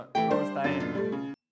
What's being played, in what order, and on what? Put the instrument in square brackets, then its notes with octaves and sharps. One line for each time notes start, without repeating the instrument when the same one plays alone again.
[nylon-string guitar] E3 G4 G5 [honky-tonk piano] A3
[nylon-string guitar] G3 [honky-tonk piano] D4 C5
[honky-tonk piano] F#2 D3 A6
[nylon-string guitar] B2 F4
[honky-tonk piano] G3 A3
C#3